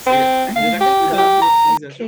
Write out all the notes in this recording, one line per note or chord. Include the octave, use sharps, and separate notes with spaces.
C4
F5
G4
G4
A#5